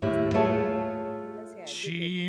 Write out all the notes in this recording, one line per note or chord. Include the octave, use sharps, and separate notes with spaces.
D#2 A2 E4 G4
A3 F4 G#4 C#5 F5 A5